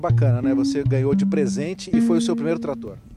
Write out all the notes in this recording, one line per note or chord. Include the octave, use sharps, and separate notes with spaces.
A#2
C#4
B2
G3
A#3